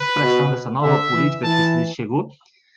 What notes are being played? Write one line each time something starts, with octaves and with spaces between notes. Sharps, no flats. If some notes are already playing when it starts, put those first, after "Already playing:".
Already playing: B4
B2
D3 E5
E3
E3 A5